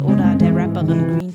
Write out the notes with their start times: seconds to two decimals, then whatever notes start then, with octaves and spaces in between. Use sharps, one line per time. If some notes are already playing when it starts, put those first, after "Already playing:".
Already playing: C#3
0.08 G#3 C4
0.16 F#2 C#4
0.24 G#3 C4
0.40 G#2 E3 G#3
0.64 G#2 E3
0.81 D#3
0.88 C3 E3